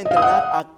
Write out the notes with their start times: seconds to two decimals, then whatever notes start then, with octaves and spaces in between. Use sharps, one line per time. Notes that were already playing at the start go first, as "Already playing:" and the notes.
0.05 D#5
0.11 F5
0.17 D#6
0.22 F#5